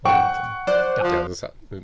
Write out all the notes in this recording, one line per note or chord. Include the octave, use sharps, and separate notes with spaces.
F#5 G5 C#6
C5 D5 F#6
F3